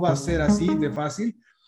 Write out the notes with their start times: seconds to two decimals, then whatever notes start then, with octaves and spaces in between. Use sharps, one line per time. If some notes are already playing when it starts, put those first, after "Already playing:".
0.08 C#3
0.28 C#2
0.48 G#3
0.68 D#4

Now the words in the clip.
va a ser así de fácil,